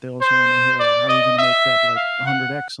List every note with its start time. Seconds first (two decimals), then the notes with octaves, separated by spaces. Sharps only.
0.22 C5
0.80 D5
1.09 D#5
1.39 E5
1.97 F5
2.26 F#5